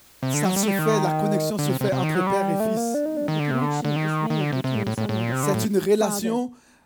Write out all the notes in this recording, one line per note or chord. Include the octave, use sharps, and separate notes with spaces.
C3
D3
F#3
G3
A3
G3
D#3
D3
C3
C3
C3
D#3
F#3
G3
A3
A#3
D4
D#4
D4
D#3
D3
C3
D3
D3
D#3
D#3
D3
C3
C3
A2
A2
A2
A2
A#2
C3
D3
A2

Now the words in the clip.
Ça se fait, la connexion se fait entre père et fils. the connection is made between son and, C'est une relation